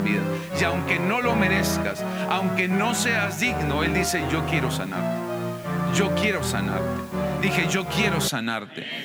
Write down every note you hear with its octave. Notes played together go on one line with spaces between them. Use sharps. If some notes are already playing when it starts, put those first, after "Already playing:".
Already playing: G2 E3 G3
C5
F2 C#3 F#3 C#5
C5
E2 C#3 E3 G3 C#5
D#5
A2 F#3 D#5
E5
G#2 E3 G3 F#5
F#5
D#2 D3 G3 F#5
F5
E2 C3 D#3 F#3
A#2 F3 E5
D#5
F2 D3 F3 D5
E2 B2 G3
C#5
D#2 D3 F#3 D5
F5
D#2 C#3 E3 G3 F5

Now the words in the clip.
vidas. Y aunque no lo merezcas, aunque no seas digno, Él dice, yo quiero sanarte. Yo quiero sanarte. Dije, yo quiero sanarte.